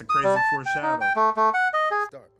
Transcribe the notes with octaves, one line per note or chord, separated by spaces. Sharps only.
D#6
G3
A5
G5
D#4
G5
A3
A3
F#5
D#5
G#4